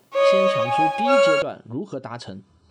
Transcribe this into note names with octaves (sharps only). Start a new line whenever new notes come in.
C#5 D#5
G#5
C#5 F6